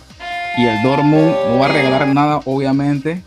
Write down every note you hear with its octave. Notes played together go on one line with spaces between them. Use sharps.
F4
A5
G3 G4 C#5
A#3 G#4